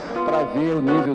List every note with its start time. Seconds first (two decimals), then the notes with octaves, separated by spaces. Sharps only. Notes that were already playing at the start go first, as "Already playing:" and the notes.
0.07 A#3
0.15 B3 F4
0.87 B3 C#4 F#4